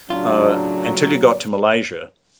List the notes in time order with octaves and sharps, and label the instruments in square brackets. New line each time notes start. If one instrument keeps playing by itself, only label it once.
[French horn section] A2 C#3 F#3 [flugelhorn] D4 [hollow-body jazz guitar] F4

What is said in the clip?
uh, until you got to Malaysia,